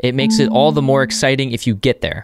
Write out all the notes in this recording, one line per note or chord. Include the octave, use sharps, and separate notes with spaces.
A3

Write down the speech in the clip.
It makes it all the more exciting if you get there.